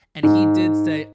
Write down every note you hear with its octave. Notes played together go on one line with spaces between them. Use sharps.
G#2